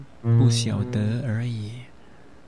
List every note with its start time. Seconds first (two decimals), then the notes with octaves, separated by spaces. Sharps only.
0.24 A#2
0.74 B2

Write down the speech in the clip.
不晓得而已。